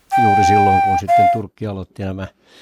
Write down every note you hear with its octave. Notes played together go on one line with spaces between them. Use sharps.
G5
F5